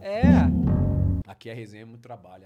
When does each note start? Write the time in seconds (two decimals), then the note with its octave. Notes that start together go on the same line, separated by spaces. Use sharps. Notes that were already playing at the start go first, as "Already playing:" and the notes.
0.23 E2 F3 A3 B3
0.63 F#1 C#2